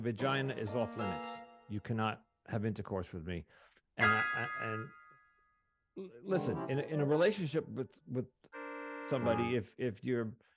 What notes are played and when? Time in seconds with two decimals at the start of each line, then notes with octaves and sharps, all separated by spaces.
0.19 D#3 E3 G3 C5
0.66 A#3 D5 D#5 A5
0.99 F4 A4 B4 F5 G#5 A#5 E6
4.01 D#6 F6 G#6 B6 C7
6.28 G#2 D3 D#3
6.53 C3 F3 C4 C#4 E4 G4
6.68 A2 G#5
6.93 F3 G3 D5
7.07 D4 B4
8.53 D4 A#4 C5
9.22 F#2 G#4